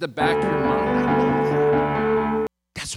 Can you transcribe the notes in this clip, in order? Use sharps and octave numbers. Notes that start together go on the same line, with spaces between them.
D2
G3
D2
B3
D2
D2
D3
D2
A3
A3